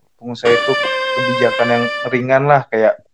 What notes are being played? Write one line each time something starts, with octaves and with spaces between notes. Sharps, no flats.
D5
C5
D5